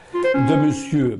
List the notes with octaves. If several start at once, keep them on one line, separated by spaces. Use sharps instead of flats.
F4
C5
C#4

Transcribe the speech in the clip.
de M.